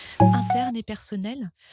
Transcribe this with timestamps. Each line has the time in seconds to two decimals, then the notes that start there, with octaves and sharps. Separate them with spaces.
0.20 A2 F#3 G#5
0.50 F#5